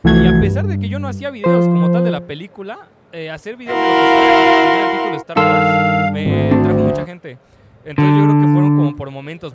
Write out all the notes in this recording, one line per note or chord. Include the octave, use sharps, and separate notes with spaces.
C2 E3 F3 A3 F#4 G#6
G2
F3 C5
E4 F#4 A#4 F5 C6
G2 D#3 A4 F5 C6 E6
G#1 D2
A3 C4 D4
D3